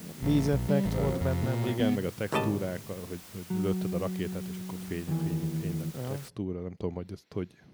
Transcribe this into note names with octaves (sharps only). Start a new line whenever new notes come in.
A1
B1
G3
A1
F2
A#2
B3
G#1 A2 C#3 G4 D#5 A5
F#3
D#2 E3